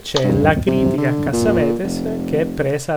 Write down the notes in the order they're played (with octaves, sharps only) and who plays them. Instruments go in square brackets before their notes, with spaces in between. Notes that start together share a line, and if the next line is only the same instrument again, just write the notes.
[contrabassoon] G2
C3
D3
A#2
F1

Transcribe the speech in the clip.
c'è la critica a Cassavetes che è presa